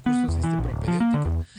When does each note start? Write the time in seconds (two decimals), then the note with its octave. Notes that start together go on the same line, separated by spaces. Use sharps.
0.06 B3
0.28 E2
0.43 E3
0.59 A#1
0.72 D1
0.88 F3
1.00 A#3
1.14 D3
1.25 E2